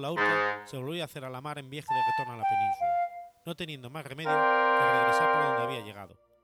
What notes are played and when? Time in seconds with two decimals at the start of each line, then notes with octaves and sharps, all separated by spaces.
0.17 G#2
1.89 A5
2.42 G5
2.81 F5
4.26 C4 A#4 D5 F5 G5 C6